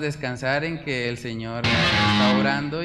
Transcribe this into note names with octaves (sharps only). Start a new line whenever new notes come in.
A#2
E2
F3
G#2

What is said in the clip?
descansar en que el Señor está orando